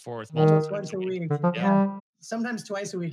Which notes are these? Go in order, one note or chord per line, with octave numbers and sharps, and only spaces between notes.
D#3
D3
F3
G3